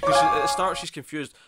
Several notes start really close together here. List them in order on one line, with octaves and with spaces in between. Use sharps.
C#5 D6 F5 G#5